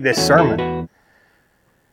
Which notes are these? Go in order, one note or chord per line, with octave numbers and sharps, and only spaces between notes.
E4
E2 E3 A3 C#4 F#4
E4 A4
F#4 B4